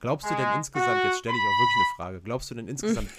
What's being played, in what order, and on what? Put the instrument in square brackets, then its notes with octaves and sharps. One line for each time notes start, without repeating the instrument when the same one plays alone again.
[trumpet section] G#3
F#4
B5